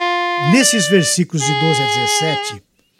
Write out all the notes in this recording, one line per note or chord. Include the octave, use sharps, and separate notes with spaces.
F4
D5
G#4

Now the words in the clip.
Nesses versículos de 12 a 17,